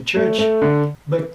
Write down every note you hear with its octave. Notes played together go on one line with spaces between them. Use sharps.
A3
A3
D3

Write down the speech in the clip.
church, but